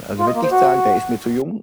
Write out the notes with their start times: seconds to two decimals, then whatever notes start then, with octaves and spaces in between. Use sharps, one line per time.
0.19 F4
0.27 D#5
0.35 A#3
0.43 C5
0.51 F#4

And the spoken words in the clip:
Also wird nicht sagen, der ist mir zu jung.